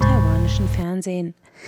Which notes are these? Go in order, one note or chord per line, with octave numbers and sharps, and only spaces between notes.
C2 G#2